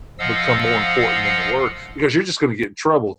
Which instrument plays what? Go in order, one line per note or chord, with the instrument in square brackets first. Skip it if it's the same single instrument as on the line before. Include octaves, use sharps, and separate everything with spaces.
[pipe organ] F3 D#5 F5 F#5 E6